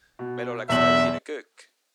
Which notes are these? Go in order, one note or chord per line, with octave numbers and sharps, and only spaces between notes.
B2
B1 E2 E5 F#7